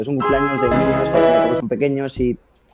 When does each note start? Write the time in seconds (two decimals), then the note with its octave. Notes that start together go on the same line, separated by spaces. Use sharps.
0.20 G#4 C6 E6
0.71 C#3 E3 G#3 D#5
1.13 E3 E4 B4 C#5